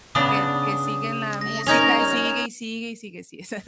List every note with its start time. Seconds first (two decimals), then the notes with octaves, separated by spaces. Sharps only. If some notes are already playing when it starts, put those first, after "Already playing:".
0.15 C#3 B3 D4 D#6
1.41 A#6
1.67 C#4 D#4 A#4 G6 G#6 F7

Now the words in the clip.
que, que siguen la Ella música y sigue y sigue y sigue, sí.